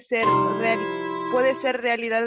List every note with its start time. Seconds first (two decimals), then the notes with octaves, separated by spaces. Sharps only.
0.23 C3 F3 G3 D#4 E4 C6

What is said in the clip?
ser, real, puede ser realidad